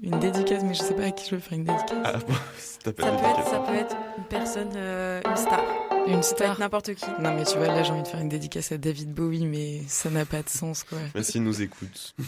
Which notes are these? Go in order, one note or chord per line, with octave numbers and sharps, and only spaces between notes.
A#3
G3
G3
A3
A#3
C4
D4
C4
A#3
A3
A#3
A3
A#3
A4
A#4
A4
G4
A#4
F4
F4
G3
F3